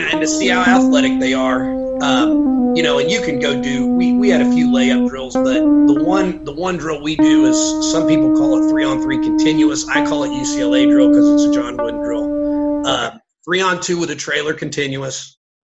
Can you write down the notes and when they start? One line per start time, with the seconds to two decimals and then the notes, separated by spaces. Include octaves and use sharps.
0.13 D#4
0.44 B3
0.66 B3
0.75 C4
2.20 D#4
2.33 D4
2.46 C4
2.59 B3
5.35 C4
5.54 D#4
5.65 D4
5.96 D#4
7.19 D#4
9.95 D4
11.79 D4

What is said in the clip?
yeah, and to see bit. how athletic they are. Um, you know, and you can go do. We we had a few layup drills, but the one the one drill we do is some people call it three on three continuous. I call it UCLA drill because it's a John Wooden drill. Um, three on two with a trailer continuous.